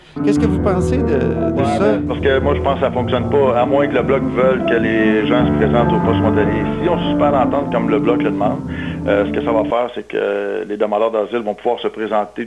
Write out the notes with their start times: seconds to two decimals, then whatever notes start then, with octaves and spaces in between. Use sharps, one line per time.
0.16 D3
0.35 E2
0.56 E1
0.76 E1
0.97 A#3
1.17 E3
1.36 E4
1.56 A2
1.77 D3
1.97 E2
2.17 E1
2.38 E1
2.57 F3
2.77 A#2
2.98 A#1
3.17 A#1
3.38 A3
3.58 D3
3.78 E4
3.99 D2
4.18 C4
4.38 G3
4.59 E4
4.79 C3
4.99 A3
5.20 D3
5.39 D2
5.60 D2
5.79 F3
6.00 G2
6.20 A3
6.40 G1
6.60 A3
6.81 F3
7.00 D4
7.21 A#2
7.40 C4
7.61 F3
7.80 D3
8.01 D3
8.21 G3
8.41 C3
8.62 E2
8.82 E2
9.02 D4
9.22 A3
9.42 D3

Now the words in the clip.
Qu'est-ce que vous pensez de, ça? Ben, parce que moi, je pense que ça ne fonctionne pas, à moins que le Bloc veuille que les gens se présentent au poste frontalier. Si on suspend l'entente comme le Bloc le demande, euh, ce que ça va faire, c'est que les demandeurs d'asile vont pouvoir se présenter